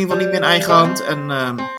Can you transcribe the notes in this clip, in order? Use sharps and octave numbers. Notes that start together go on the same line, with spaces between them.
G3
G#3
A#3
C4
C4